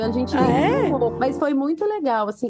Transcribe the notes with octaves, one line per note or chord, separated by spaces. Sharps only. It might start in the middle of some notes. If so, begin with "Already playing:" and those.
Already playing: F2 D3 G3
D#2 D3 F3